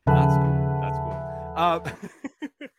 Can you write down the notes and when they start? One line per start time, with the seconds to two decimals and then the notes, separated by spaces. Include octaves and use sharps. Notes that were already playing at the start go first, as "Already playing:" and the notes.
0.07 D#2 C#3 F3 A3 B4 F#5 G#5